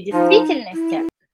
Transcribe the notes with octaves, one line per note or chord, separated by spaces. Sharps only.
F3 D#4
E4